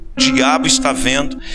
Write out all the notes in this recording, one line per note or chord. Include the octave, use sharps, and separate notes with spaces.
C4 C#4